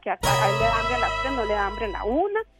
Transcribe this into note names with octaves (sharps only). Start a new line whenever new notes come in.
C3 A#4 C#5 D#5 E5 B5
G#1